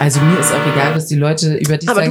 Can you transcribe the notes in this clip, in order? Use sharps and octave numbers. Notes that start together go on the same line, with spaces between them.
B2 D#3 A#3 D4 F#4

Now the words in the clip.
also mir ist auch egal, was die Leute über dich sagen.